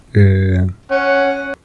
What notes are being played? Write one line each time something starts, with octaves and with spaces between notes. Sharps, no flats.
C#4 F#5